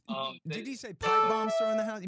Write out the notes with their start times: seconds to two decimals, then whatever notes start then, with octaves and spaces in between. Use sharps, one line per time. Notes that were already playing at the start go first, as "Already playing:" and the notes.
1.03 A4 D5 E6
1.47 E5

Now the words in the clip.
Um, Did he say pipe but, bombs thrown in the house? You